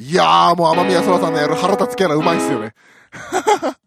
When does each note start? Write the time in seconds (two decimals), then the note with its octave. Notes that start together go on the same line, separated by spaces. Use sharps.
0.73 B3 C#4 A4 D#5
2.20 C4 E4 G#4 D#5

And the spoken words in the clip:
いやー、もう天宮空さんのやる腹立つキャラうまいっすよね。